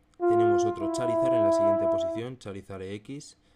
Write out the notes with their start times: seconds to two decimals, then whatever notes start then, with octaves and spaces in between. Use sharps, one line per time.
0.21 F4
0.81 E4